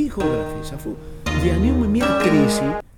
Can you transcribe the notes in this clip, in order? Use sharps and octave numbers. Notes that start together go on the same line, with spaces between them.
D#3
D#2 F4 D#5
G3 C#4 E5
G#3 F4 A#4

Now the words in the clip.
ηχογραφείς αφού διανύουμε μια κρίση